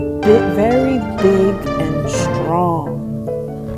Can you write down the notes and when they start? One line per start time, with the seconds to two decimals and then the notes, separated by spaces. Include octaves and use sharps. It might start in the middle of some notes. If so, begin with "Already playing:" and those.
0.23 G2 D3 G3 G5
0.71 F5
1.18 A#2 G3 D#5
1.66 D5
2.13 A#2 F3 C5